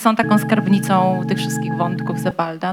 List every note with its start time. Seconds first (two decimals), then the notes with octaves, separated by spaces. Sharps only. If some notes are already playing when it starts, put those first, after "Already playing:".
0.23 C3 D#3 A3 G#5
2.00 G#5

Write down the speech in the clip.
są taką skarbnicą tych wszystkich wątków Zebalda.